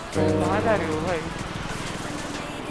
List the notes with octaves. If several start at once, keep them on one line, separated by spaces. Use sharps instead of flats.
G2 D#3 F#3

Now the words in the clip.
कहाँ जा रहे हो भाई?